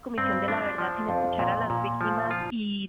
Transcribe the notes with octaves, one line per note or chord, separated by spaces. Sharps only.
G2 C4
F3 D4
F3
F2
A#2
A#2
F3
F3 F4